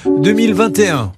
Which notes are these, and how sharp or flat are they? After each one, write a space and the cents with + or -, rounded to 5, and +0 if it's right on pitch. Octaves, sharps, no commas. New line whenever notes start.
D4 -45 F#4 +25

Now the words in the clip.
2021.